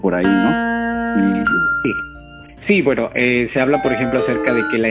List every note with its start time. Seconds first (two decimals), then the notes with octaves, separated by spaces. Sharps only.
0.24 A#3
1.47 F6
3.74 G5
3.85 E5
4.02 C5
4.18 A4
4.34 D#4
4.47 F6
4.60 F#6